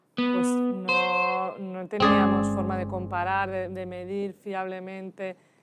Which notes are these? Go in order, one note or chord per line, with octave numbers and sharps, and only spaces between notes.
B3
C5
G1 G#3 C4 C#4 G#4 D5